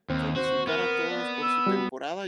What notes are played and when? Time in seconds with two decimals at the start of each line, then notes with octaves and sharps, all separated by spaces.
0.10 D#2 C4
0.36 F#4 C5
0.67 B3 A#4
1.11 D5
1.42 E6
1.66 G3 F#4